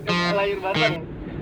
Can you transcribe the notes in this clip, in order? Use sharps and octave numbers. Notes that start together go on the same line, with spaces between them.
F3
D#3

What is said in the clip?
ke, lahir bareng